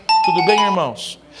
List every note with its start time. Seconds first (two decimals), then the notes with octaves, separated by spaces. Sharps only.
0.09 A5
0.24 G#5
0.38 F#5
0.49 G#5
0.58 B5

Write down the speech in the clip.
Tudo bem, irmãos?